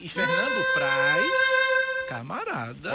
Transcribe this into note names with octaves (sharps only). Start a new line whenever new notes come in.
B4
C5